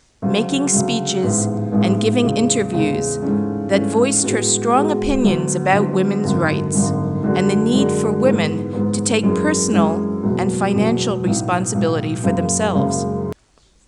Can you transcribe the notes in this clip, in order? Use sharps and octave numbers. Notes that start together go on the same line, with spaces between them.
D2 C#3 F#3
D2 C#3 F#3
A1 G#2 E3 B3
A1 G#2 E3 B3
E2 C#3 G#3
E2 C#3 G#3
G#2 E3 A3 C#4
G#2 E3 A3 C#4
A2 G#3 B3 F#4
A2 G#3 B3 F#4
D2 D3 F#3 B3
D2 D3 F#3 B3
G#1 F#2 D3 A3
G#1 F#2 D3 A3
F#2 D3 G#3 D4 F#4
F#2 D3 G#3 D4 F#4
G#2 E3 B3
G#2 E3 B3
F#2 E3 G#3 C#4 E4
F#2 E3 G#3 C#4 E4
F#1 E2 B2 F#3
F#1 E2 B2 F#3
B1 A2 E3
B1 A2 E3
F#1 F#2 C#3
F#1 F#2 C#3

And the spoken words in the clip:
making speeches and giving interviews that voiced her strong opinions about women's rights and the need for women to take personal and financial responsibility for themselves.